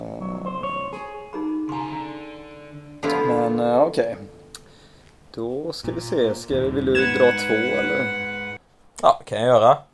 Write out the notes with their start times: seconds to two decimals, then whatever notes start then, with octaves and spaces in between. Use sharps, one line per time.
0.20 F#3
0.46 C5
0.63 C#5
0.93 G#4
1.33 D#4 G#4 B5
1.69 C#3 G#5 A#5 C6
1.91 D3
3.03 D3 F3 B3 E4 F4
5.84 A#2
6.50 D#2 A#2
6.95 G#2 B4 F#5 G#6 E7